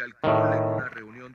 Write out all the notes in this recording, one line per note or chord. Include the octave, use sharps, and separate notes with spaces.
A2 D#3